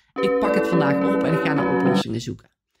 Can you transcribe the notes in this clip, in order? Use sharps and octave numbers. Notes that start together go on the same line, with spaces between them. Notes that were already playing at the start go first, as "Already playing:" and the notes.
C#4 G4 B4
A3 E4 A4 D5
F#3 A3 C#4 G4
A3 C#4 E4 B4
C#4 E4 G4 C#5
F#3 A3 C#4 F#4 B4
D3 G3 D4 F#4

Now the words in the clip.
Ik pak het vandaag op en ik ga naar oplossingen zoeken.